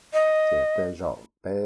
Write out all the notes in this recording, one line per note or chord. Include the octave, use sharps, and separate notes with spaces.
D#5